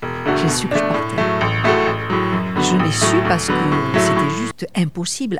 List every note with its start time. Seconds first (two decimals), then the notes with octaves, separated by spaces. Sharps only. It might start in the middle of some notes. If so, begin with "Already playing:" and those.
0.02 E1
0.25 D2 D3 A3 F#4
0.49 B2
0.71 A3 D4
0.94 A2
1.18 F#3 A3
1.41 A1
1.64 A2 A3 F#4 A4
1.86 A1
2.10 A2 F#3
2.33 F#2
2.56 D3 B3 F#4
2.79 A1
3.02 A2 F#3 A3
3.25 D2
3.48 D3 F#3 B3
3.72 A2
3.94 F#3 A3 E4
4.17 A2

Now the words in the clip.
j'ai su que je partais. Je l'ai su parce que c'était juste impossible.